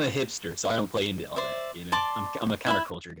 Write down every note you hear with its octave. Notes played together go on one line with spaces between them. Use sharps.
C5 D5 E5
D5 A5 C6 D6
E4 E5 B5